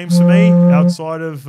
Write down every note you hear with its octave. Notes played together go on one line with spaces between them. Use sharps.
F3